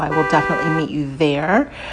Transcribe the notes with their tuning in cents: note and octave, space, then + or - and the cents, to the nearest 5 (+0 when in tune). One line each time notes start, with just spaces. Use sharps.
G4 +0 B4 +0